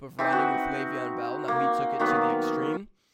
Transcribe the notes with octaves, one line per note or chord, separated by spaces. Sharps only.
E3 C4 D#4
F#4
A#3
D#3 F#3 A#3 B3